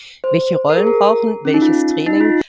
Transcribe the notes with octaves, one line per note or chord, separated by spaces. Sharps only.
C5
A#4
G#4
A#4
C#4
D#4
F4
D#4
F4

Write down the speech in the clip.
welche Rollen brauchen, welches Training.